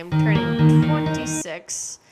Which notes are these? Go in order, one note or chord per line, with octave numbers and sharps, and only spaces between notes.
D#3
A#3
D#3
D#3
D#4